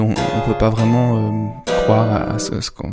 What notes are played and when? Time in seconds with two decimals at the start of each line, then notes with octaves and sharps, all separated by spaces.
0.16 G2 A#2 C#3 F4 G#4 A5
0.77 E2 A5
1.67 F3 G3 D#4 B4 D5